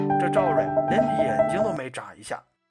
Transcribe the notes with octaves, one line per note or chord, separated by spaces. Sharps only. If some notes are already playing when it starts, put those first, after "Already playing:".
Already playing: D3 G3 A5
G5
E5
G5
E5
G5
E5
D3 A3 G5
E5
G5
E5
G5
E5
G5
E5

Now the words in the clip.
这赵蕊连眼睛都没眨一下，